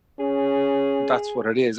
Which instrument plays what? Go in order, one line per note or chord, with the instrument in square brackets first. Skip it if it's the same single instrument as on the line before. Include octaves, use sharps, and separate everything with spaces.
[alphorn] C#4 [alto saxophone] G#4